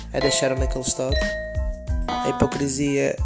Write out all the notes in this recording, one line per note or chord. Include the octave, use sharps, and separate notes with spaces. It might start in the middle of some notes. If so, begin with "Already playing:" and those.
F3 E5
D#5 A#6
B3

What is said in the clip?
a deixaram naquele estado? A hipocrisia